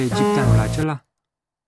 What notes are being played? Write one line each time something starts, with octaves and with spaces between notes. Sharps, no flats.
G#3
A#1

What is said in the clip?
egipteanul acela?